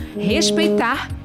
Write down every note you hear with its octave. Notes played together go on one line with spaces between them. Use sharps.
G#3